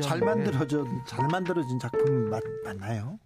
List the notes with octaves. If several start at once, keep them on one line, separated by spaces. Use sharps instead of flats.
A#4
A#5
A4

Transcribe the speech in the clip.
잘 만들어진 잘 만들어진 작품 맞, 맞나요?